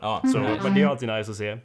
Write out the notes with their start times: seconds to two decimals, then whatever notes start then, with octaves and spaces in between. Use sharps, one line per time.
0.24 C4
0.35 C3
0.47 D#4
0.59 G3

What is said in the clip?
Ja, så nice. det är alltid nice att se.